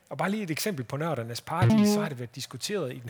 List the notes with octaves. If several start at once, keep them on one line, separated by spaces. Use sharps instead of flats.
A#2
A3
G#3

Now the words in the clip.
Og bare lige et eksempel på nørdernes paradis, så har det været diskuteret i den